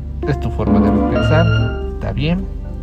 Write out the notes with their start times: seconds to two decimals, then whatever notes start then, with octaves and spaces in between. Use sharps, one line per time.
0.23 F4
0.67 G#3 A3 B3 D4 F4
1.16 A2 D#5 F6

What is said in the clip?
es tu forma de pensar, está bien.